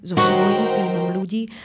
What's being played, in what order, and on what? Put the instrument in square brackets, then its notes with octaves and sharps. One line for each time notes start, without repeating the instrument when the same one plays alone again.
[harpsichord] D#3 F#3 B5 [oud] F#4 [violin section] A#4 C5 G5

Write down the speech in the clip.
so svojím týmom ľudí,